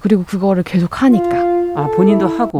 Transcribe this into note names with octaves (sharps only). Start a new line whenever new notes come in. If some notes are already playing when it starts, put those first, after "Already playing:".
F4
A4
E4